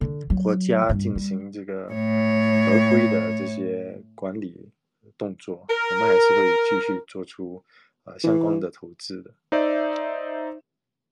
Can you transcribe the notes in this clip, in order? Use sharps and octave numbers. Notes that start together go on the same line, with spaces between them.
D3
F#3
G2
G3
A2 C#5
A#4
E3
D#4 C5 D5 E5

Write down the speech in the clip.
国家进行这个合规的这些管理动作，我们还是会继续做出呃相关的投资的。